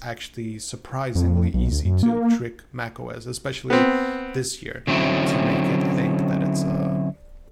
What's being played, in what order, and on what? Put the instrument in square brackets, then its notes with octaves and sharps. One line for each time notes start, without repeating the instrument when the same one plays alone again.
[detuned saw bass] F2
B1
D2
F#2
A#3
[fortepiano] B3 C4
[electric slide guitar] D3 F#3 C4 C#4 E4